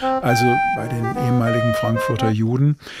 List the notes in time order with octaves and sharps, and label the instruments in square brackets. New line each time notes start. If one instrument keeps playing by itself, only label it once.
[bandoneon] C4
G5
D#3
G4
B3
D#5
C5
C4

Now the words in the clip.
Also bei den ehemaligen Frankfurter Juden,